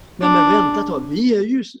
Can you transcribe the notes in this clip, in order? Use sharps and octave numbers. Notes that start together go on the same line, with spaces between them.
D4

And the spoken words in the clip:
Nej men vänta ett tag, vi är ju